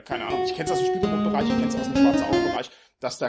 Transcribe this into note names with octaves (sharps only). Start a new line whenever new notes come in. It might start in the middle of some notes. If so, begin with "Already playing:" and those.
F4
F#4
F#4
G#3
A#3
C4
A#3
C4
C#4
D#4
F4